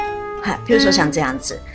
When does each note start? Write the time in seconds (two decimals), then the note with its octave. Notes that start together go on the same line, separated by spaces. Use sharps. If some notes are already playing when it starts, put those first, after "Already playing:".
Already playing: G#4
0.71 C#4